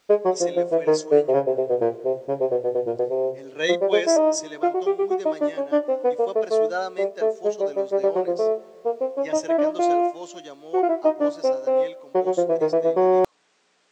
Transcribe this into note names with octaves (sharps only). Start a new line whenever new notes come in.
G#3
F#3
F3
F3
E3
D#3
D3
C3
C#3
C3
C3
B2
A#2
C3
C#3
C3
B2
B2
B2
A#2
B2
C3
F3
G3
G#3
E4
D#4
F4
F#4
G4
G4
F#4
D#4
D4
C#4
D4
C4
B3
A#3
A3
A3
G3
A3
G#3
G3
G3
G3
G3
F#3
F3
A3
A#3
C4
C#4
D#4
E4
D4
D#4
F4
F#4
F4
E4
D#4
D4
C4
C4
F#3
F#3
F3
E3
D#3
E3
E3
F#3